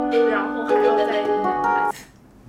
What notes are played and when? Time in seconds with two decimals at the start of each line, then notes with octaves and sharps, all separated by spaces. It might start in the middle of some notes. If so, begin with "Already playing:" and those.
Already playing: B3 D4
0.12 A#4
0.69 G#4 B4
0.83 B4
0.97 D#5
1.11 D#5
1.25 G#4
1.44 F#4
1.64 A#4